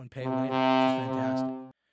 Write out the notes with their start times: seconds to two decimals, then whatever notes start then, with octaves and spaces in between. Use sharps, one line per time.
0.21 C3
0.49 C3
1.06 C3